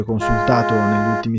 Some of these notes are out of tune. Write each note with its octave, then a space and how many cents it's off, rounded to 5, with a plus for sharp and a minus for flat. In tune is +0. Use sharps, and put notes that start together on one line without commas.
G#3 +0 F4 +0